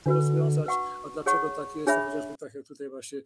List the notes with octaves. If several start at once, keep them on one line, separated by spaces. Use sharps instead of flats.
D3 D4 F#4 B4
B4 F#5 C#6
G#4 C#5 F#5 C#6
D4 G#4 C#5 E5 B5